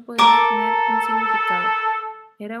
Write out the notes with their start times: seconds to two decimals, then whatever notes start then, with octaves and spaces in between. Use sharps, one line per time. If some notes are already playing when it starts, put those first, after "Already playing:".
0.18 A4 A#4 D6